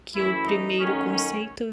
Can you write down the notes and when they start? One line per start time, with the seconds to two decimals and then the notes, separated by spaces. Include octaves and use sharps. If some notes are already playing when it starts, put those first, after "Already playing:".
0.15 F#2 E3 A3 E4
0.47 D#4
0.80 F#2 D#3 F#3 A3 C#4
1.11 C#4